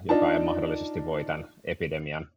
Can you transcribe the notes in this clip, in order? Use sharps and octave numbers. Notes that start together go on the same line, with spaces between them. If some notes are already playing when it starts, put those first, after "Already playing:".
D4 D#4 F4 A5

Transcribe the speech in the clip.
joka ei mahdollisesti voi tämän epidemian